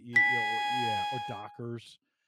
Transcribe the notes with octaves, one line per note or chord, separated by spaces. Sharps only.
G#5 B6